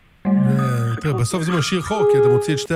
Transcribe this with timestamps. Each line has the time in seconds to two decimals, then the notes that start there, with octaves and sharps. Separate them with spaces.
0.25 G3 A3
0.59 D#6
1.50 D6 D#6 F6
1.96 G#4